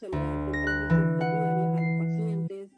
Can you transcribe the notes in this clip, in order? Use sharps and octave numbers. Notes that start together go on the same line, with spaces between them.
D2
A#6
F#6
E3
F#5
C7